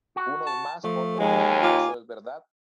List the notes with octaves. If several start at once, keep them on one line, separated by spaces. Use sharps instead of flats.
F#4
A5
F3 A3
D#2 G#3 G#5
A#3 F4